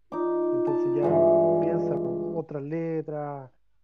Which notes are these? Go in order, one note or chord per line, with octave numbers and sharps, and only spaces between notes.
D#4 F4 D6
A5
G2 E3 G#3